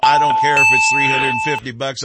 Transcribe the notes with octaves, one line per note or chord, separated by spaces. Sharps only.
A5
E7